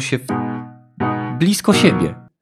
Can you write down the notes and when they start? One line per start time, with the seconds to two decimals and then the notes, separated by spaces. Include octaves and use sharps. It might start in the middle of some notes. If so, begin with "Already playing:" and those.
0.29 B2 G#3 B3 D#4
1.00 B2 G#3 B3 D#4
1.72 B2 F#3 A#3 D#4